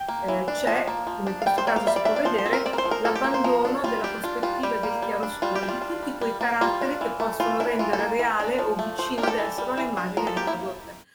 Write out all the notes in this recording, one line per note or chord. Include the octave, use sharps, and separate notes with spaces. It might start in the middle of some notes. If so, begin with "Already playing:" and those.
Already playing: G5
A#3
E3
D4
F3 A5
A#3
F3
D4
F5
G3 G5
C5
A#3 D5
F5
G3 E5
D5
D4 E5
D5
F3 C5
C5
C4
A#4
C4 D5
A#4
C5
F3
A#4
F3 A4
G4
A#3
C5
F3 A#4
D4 A4
G3 F4
D4 G4
D4 F4
G3 F4
G3 G4
A#3
G3
D4
G3 F4
G4
D4
F4
D4
G3
G3
A#3
G3 F4
D4
E3
A3
E3 F4
D4 E4
E3 F4
A4
A#3
E3
D4
F3
A3
F3 C5
D4 A#4
G4
A4
E3
G3
E3
D4
F3 A#4
A4
A#3 G4
E4